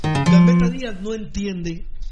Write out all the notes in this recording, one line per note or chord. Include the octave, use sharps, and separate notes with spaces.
D#3
C#3
F3